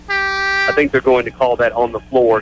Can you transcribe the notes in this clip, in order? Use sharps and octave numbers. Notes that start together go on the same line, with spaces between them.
G4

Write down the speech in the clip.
I think they're going to call that on the floor.